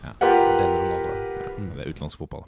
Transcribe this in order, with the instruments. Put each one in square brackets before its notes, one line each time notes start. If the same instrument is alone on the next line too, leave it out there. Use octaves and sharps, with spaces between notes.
[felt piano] F4 G4 A#4 B4 F#5